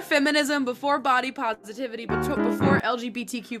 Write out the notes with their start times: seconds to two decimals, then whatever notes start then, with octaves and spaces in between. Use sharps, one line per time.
2.09 D#2 F#4 F6
2.37 G#3 D4 E4
2.60 F#2 A2 D#3 F#3 G3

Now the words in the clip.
feminism, before body positivity, but before LGBTQ